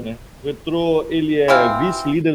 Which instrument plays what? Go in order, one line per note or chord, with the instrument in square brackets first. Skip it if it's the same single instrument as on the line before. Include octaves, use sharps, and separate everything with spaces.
[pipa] E3 F3 C4 F5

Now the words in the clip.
né? O Retro ele é vice-líder